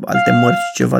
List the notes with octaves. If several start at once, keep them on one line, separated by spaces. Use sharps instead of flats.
F5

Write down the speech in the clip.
alte mărci ceva